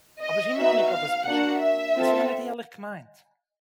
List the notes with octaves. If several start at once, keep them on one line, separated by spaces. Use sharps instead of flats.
D#5
B3 D#4 F#4 E5
F5
A#3 D4 F#4 F#5
E5
C4 F4 A4